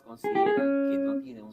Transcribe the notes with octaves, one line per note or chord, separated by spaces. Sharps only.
G#4
G4
G#4
C#4